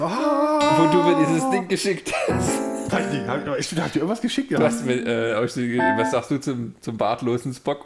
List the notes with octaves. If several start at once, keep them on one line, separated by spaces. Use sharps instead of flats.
D#4
D4
E2 A#2 F#3 B3
A3 C4 C#4 E4 G4
G3 A#3
A#3
C4 E5 A5 G6 A6